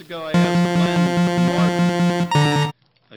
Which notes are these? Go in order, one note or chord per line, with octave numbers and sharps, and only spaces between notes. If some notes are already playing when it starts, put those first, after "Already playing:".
F3
D3 A#5